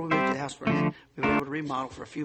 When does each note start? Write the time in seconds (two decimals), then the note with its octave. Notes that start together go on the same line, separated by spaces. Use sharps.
0.11 G3 C4 G4 C5 E5
0.67 D3 F3 A3
1.23 A3 D4 F4 A#4